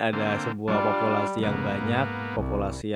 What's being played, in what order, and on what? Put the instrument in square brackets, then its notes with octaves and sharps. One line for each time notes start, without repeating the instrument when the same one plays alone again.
[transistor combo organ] D3 A#3 C4
[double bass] G3 [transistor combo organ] D4 F4
[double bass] F1 C#3 [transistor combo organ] A#3 B3
[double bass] G#2
C2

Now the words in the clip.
ada sebuah populasi yang banyak, populasi